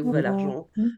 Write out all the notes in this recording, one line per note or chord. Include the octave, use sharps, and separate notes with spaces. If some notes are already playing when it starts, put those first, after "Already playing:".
B3
D#3
G3